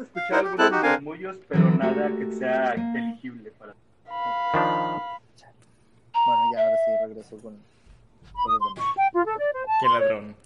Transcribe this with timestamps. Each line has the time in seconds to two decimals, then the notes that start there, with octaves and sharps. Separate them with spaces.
0.16 F5
0.32 D#4 E4 A#4 C5 F#5
0.43 G4
0.59 C4 E4 A4 A5 F#6
0.72 D#4 F#4 G4
0.83 C4 D4 A#4 F5 G#5
1.53 D3 E3 F#3
1.82 G#3 A3 F#4 G4 A#4
2.77 A#3
4.10 F5 B5
4.54 D#3 F3 D4
6.15 A#5
6.57 E5
8.36 B5
8.47 D#6
8.60 C6
8.78 C#6
8.95 G5
9.13 F4
9.25 A4
9.39 D5
9.53 C5
9.67 A5
9.84 C6
9.99 C#5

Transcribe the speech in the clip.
a escuchar algunos murmullos, pero nada que sea inteligible para Ok. Bueno, ya ahora sí regreso con, con los demás. Qué ladrón.